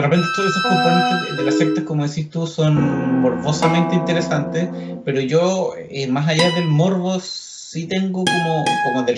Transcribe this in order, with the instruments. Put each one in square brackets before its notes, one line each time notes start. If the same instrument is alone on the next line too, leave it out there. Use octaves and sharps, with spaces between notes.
[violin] E6 G6
[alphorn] B3
[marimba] D#4 G#4 [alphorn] B4
[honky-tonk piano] E2 [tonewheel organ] F3 A#3 C4
[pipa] E3
[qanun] B5
G#5
G#5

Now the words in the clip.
repente todos esos componentes de, las sectas, como decís tú, son morbosamente interesantes, pero yo, eh, más allá del morbos sí tengo como, como del